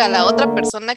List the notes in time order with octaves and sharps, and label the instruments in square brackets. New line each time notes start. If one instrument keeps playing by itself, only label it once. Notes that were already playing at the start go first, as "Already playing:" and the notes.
Already playing: [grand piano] A#3
[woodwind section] A3
[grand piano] A#3
[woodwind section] D3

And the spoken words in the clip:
a la otra persona